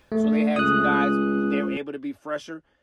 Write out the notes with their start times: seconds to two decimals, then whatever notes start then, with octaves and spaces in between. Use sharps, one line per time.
0.12 A3
0.56 C#2 D#6 F#6